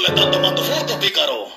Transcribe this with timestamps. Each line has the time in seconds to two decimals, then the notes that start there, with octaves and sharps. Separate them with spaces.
0.08 D3 F3 G#3 C4 D5
0.19 C#5
0.31 C5 D5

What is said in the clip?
le están tomando fotos, pícaro.